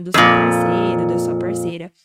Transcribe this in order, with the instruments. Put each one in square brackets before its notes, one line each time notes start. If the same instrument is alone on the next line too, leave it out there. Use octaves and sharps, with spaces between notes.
[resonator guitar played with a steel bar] F2 A#2